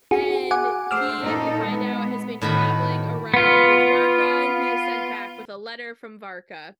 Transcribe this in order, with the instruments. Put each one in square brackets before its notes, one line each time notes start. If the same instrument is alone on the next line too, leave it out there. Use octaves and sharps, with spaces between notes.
[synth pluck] F#4 G#4
F#5 G#5 D6
[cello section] A3 C5 [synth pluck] D6 E6 F6
[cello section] A#2 D#4 A4
G#3 B3
[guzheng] A2 D#3 F#4 B5
[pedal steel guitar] B3 F4